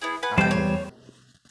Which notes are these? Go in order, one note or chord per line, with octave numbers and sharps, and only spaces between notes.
B3 E4 G#4
B4 F#5 G#5
E2 G3 A4 C5 F5 G5
C#5